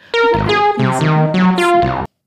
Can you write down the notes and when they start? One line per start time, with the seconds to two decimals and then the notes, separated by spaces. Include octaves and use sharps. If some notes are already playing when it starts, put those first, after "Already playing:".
0.14 A#4
0.34 G#1
0.49 G#4
0.79 C3
1.01 D#3
1.34 F#3
1.58 F4
1.82 C2